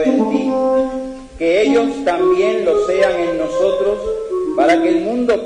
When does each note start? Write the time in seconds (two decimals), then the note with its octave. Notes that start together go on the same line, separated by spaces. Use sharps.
0.05 C4
0.18 A3
0.31 C4
0.45 C4
1.64 C#4
2.17 F#4
2.70 G#4
2.97 C5
3.24 C5
3.50 C5
3.69 C#5
3.77 C5
4.03 A4
4.30 F#4
4.45 D#4
4.56 E4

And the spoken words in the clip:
en ti, que ellos también lo sean en nosotros, para que el mundo